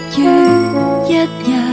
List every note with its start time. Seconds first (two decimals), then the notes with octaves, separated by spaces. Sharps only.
0.24 F4
0.74 C#4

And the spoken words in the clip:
一日